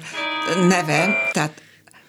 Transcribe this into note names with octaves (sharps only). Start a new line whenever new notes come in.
D#4 E4 G#4 D5
D2 A2 C#3 D7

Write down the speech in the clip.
neve, tehát